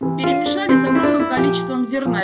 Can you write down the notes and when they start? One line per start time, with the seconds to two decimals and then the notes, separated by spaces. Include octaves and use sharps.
0.01 C3 E3
0.24 F4
0.46 D4
0.69 C3 E3 C4
0.87 C4
0.95 E4
1.03 D4
1.20 E4
1.37 A#2 F3 G4
2.05 A#2 F3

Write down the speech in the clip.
перемешали с огромным количеством зерна.